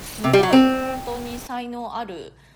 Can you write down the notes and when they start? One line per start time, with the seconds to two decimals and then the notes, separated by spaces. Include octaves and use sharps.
0.24 C3
0.33 G3
0.43 F#3
0.53 C4